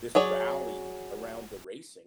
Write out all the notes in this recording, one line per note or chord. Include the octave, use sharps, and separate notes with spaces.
F#3 G#4 C#5 D5